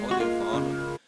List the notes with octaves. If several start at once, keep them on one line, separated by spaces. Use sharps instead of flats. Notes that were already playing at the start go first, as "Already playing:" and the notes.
Already playing: G#3
F#4
A#3 F4
C#3